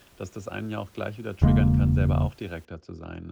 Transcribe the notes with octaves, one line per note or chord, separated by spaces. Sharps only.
E1 C#3 G#3 A#3